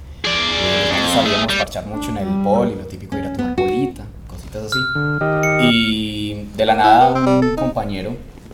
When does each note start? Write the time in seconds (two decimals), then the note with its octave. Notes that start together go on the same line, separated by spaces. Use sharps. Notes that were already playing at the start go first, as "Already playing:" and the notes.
0.25 G#4 D5
0.90 F2
1.25 A3 G#4
1.50 G3
1.93 D4
2.22 G3
3.12 C#4
3.39 B3
3.58 F#4
4.72 F6
4.95 D3
5.21 D#3 G4 D#5
5.43 C#7
6.67 A#3
6.84 E4
7.01 B3
7.15 C4
7.26 G3
7.42 A4
7.57 D#4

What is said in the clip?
Eh, nosotros salíamos a parchar mucho en el pol y lo típico era tomar polita, cositas así. Y de la nada un compañero,